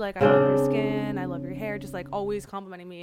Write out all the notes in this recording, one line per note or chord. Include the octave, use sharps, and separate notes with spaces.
C#3 C4 D4